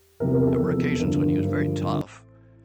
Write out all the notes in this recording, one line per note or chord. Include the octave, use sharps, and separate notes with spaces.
E2 C3 F3 A#4
A#4
A4
E2 C3 F3
G2 D3 F3 A#4
G2 D3 F3
D3 F3